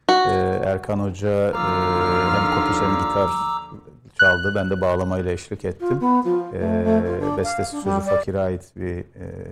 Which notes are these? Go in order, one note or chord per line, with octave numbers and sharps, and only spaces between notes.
F#4
D#2 D3 F3 F4 A#5 D6 E6 F6
F#6
F4
B3
F3
A3
A3
F4
D4
F5
D4
G3
D5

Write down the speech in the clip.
Ee, Erkan Hoca e, hem kopuz hem gitar çaldı. Ben de bağlamayla eşlik ettim. Ee, bestesi sözü fakire ait bir e,